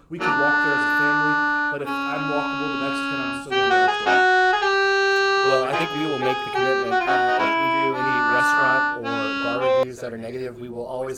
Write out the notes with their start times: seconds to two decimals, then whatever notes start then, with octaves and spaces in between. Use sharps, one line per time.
0.20 F#3 A#3 D4
1.86 C#4
2.14 C#4
3.52 G4
3.70 F#4
3.88 G#4
4.06 C#4 D#4 F#4
4.53 G#4
4.62 G4
5.73 D#4 F4 G#4
6.22 G4
6.28 G#4
6.55 G4
6.83 G4
6.91 F#4
7.00 F4
7.07 C#4 D#4 F#4
7.28 D#4
7.39 G#3 C#4 E4
7.94 D4
9.04 C#4
9.60 C4